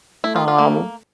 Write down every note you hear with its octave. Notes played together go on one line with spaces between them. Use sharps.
A3 E4
F4
F4
A3 A#3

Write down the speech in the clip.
um